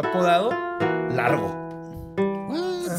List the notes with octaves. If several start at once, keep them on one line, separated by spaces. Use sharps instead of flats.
E4 F#4 A4
F4
E3 A#3 F#4
E3 B4
G3